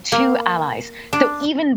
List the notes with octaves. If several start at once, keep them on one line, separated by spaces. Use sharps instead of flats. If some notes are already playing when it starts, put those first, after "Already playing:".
A#3
D4